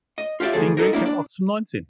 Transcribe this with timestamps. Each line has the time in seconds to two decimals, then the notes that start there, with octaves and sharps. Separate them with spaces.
0.18 D#5
0.40 F4 G4 A#4 D5 E5
0.53 D2 F3 G#4 A4
0.77 D#4 A4 A#4
0.93 A#3 D4 E4
1.06 D4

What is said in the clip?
den Grey Cup auch zum 19.